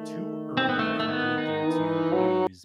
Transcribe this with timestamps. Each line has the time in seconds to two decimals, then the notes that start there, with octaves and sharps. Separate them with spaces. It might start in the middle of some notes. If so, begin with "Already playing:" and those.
Already playing: D#3 A3
0.57 C4
0.69 B3
0.79 A3
1.00 A3
1.08 B3
1.38 D#4
1.68 E3
2.13 F#3